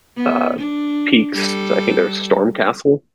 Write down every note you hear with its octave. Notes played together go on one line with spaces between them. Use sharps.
B3
D4
G3 A4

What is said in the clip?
uh, Peaks. I think there's Storm Castle.